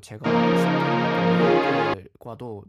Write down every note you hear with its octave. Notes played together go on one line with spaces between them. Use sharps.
C#3 F3 A#3 D#4 A#4
D#3 C#4 F4 G#4